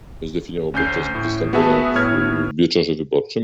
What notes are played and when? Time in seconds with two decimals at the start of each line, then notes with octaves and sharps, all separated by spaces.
0.74 D2 C#4 C#5 G6 C7
1.15 A2
1.53 B3 F#4 G#4 B4 E5 A5
1.95 A2 B3 C#5 F6 G#6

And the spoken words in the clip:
zdefiniował podczas wystąpienia w wieczorze wyborczym.